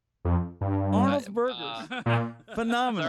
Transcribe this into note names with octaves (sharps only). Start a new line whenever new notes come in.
F2
G2
A#2